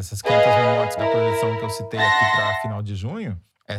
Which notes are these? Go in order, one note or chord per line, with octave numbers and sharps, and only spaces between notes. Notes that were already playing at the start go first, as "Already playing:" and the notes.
G#4 B4 D#5 F5
E4 A#4
E5 F#5 A5 C6 A#6